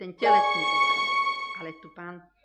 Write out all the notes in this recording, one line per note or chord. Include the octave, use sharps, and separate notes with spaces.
G#4 D5 G#5 C#6